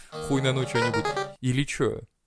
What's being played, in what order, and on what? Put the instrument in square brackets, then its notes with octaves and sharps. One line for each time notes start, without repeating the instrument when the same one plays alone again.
[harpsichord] D#3 A#3 D#4
D#2
C#3 G3
[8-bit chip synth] A#4
[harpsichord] D#2 [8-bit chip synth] B4
[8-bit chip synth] A#4
[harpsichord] C#3 [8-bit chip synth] G#4
[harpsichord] G3
[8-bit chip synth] G4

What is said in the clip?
хуйнану что-нибудь, или что?